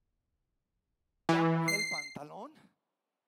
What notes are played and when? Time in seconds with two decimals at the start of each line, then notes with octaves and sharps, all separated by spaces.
1.29 E3
1.68 C7